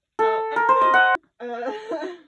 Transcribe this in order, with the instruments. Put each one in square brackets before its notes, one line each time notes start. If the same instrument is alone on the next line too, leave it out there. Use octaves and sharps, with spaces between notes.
[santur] A4
A#4
C5
D#5
F#5